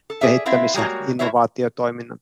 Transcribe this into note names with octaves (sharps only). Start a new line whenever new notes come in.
A4
G#4 D5 E5
B3 C4 E4 E5 F5
G3 G#3 A#3 F#4 C#5
E4 F#4 A#4 C5 C#5 E5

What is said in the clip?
kehittämis- ja innovaatiotoiminnan